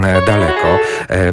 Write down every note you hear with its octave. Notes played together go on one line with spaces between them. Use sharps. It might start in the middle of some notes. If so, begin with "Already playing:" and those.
C#5
D#4
E4
F#4
G#4
A4